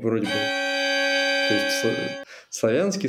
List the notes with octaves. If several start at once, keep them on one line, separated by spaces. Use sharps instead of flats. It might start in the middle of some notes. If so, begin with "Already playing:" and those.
C#4 G5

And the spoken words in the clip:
вроде бы. То есть славянский